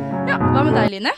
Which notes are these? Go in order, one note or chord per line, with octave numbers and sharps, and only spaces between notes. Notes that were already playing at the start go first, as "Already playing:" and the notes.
Already playing: A2 C#3
F#3 C#4
G#2 B2
D#3 A3 C#4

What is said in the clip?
Ja, Hva med deg, Line?